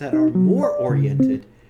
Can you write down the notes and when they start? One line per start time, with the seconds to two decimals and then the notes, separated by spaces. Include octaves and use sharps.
0.13 D#4
0.35 F#3
0.63 D5
0.90 C#3
1.20 C4